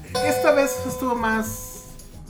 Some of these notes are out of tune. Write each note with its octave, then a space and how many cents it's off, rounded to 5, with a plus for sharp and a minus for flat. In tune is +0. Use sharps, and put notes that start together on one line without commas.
B4 +45 F#5 +0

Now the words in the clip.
esta vez estuvo más.